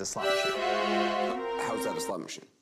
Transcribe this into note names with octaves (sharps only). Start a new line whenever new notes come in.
G4 D5 E5 E6 F#6
G#3 F4 F#4 C5 E5
C4 A#4